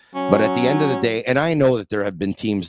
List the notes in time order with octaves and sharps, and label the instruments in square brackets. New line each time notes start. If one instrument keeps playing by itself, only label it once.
[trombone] F#3 [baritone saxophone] C#4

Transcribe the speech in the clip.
But at the end of the day, and I know that there have been teams